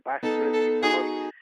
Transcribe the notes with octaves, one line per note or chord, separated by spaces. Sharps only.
B3 D#4 A4
A4
D#4 F#4 G#4